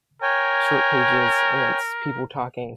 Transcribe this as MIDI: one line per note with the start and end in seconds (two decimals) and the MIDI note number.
0.22 2.23 70
0.22 1.78 73
0.22 1.78 79
0.22 1.78 80